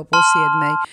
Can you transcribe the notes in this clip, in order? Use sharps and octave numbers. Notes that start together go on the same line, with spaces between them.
A5 C6 F6